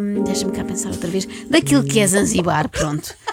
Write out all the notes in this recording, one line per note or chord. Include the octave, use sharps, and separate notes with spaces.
G#3 A#3 C#4 G4 A#4
C#3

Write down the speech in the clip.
hum, Deixa-me cá pensar outra vez. Daquilo que é Zanzibar, pronto.